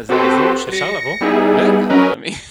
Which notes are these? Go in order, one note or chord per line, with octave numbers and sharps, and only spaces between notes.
C4 F#4 G4 A4 B4 C5
A#6 C#7
G3 B3 D#4 E4 G#4
F#3 C#4 A#4 B4 D#5